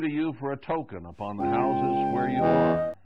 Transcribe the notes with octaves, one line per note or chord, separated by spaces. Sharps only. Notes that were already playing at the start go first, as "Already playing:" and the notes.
C#2 F4 G5
E2 D#5